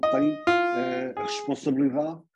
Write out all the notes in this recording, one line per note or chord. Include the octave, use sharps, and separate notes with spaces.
D#5
F4
G#4